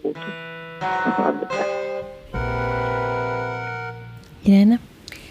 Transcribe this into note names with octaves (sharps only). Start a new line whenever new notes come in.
E3
G#2 E3 F#3
G3 C5
A#1 C3 A#4 B4 F#5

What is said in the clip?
būtu. Labi, tā. Irēna?